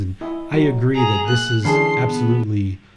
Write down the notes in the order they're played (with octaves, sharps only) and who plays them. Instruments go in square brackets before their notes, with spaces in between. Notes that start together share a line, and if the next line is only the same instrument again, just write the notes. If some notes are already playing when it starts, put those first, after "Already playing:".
[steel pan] E4 [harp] D#5
[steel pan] F#3
[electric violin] G#4 A#5
[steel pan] A#3 [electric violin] F#6
[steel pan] D3 E3 C#4 [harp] G#4 A5 F6 [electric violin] C6 C7
[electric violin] B3